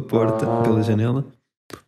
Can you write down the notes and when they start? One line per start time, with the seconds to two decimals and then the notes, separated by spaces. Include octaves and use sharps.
0.11 A2
0.46 A#2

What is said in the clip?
porta, pela janela.